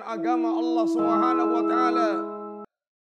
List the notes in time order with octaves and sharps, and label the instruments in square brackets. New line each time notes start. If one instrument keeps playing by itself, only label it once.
[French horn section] E4
[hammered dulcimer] G#3 [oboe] E6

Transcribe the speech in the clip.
agama Allah Subhanahu wa taala.